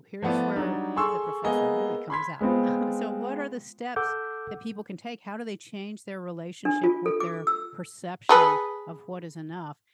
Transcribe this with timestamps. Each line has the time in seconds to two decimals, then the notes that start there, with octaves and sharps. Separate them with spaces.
0.22 F3 A3 B3 E4 D5
0.56 F#3 G3 D4 D#4 G4
0.96 G#4 A4 C6 C#6 E6
1.44 G#3 A#3 B3 G#4 D#5
2.10 B5 C6 G#6 B6
2.40 G#3 B3 C4 F4
3.96 A4 F#5 D6 E6 G6
6.65 D4
6.84 F4
7.06 A4
7.20 D6
7.47 E6
8.29 G#4 A4 B4